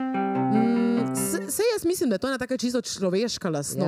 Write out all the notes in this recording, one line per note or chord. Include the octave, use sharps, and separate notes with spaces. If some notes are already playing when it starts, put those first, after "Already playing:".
Already playing: C4
G3
C3
G3
G3
C3
G3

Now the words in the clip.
Mm, se, se jaz mislim, da je to ena taka čisto človeška lastnost.